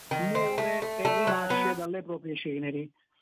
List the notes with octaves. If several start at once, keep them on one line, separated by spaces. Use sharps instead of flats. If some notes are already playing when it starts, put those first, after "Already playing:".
D#3
C4
A3
A3
A3
F#3
B3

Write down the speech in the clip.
muore e rinasce dalle proprie ceneri.